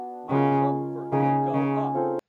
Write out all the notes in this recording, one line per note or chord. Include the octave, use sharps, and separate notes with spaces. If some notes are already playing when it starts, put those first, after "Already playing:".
Already playing: B3 D4 F#4
C#3 G#3 C#4 F4 A#4
C#3 A#3 D#4 G#4
C#3
C4 F4 A4 C#5